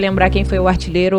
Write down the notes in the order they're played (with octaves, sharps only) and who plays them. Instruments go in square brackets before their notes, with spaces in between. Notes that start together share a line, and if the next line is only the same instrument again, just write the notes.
[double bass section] C2